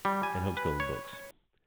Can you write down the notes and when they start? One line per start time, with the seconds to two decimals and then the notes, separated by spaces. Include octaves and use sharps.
0.05 G3
0.23 G#5
0.57 B4
0.80 C#5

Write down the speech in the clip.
and homeschooling books